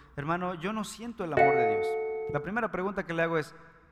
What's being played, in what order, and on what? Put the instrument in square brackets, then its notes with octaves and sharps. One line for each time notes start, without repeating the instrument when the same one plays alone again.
[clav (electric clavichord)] F#4 [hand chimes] A4 C#7 [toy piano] D#5 F5